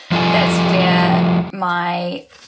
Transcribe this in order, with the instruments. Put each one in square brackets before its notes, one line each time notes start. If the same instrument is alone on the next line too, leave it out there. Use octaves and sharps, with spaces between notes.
[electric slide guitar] F3 G3 F4 A4 G#5